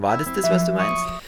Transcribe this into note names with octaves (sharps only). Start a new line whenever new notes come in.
E4
C4 E4
F3 F#3 E5
C#6 D#6 C7 D#7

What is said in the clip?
War das das, was du meinst?